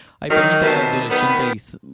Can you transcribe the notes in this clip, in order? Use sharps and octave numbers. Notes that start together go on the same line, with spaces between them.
D#3 F#3
C3 D#3 F#3 B3 A5
D#3 G3 B3